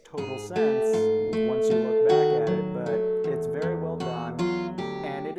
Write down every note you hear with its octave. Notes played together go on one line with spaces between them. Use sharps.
G#2 G#4
A3 G4
G#2 F4
A3
A3 F4
D#3 F#4
F#3
A3
E2
E2
E2 F#4
F#3 F4
D2 G4